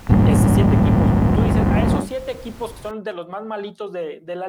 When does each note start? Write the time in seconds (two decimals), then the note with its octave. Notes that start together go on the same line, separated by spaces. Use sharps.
0.09 D1 A1 G2 A#2